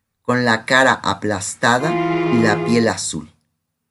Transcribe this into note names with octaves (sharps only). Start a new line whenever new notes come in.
E3 F4 G#4